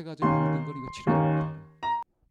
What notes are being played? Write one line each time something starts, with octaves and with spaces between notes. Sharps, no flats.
D#2 D#3 A#3 C#4 C6
D#2 D#3 A#3 C#4
A#5